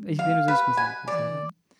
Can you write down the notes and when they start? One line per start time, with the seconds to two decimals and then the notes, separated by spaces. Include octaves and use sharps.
0.19 F5
0.48 B4
0.77 G#5
1.08 D5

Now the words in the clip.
Eşiklerin üzerine çıkması gerekiyor. sadece. Aynen.